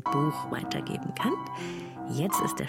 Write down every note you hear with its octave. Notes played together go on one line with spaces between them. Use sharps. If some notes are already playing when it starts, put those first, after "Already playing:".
C2 B5 C#6
C3
C2
C2
C3
C3
C2 B5 C#6
C3
F3
C3
C2
C2
C6
C2 B5 C#6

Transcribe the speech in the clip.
Buch weitergeben kann. Jetzt ist der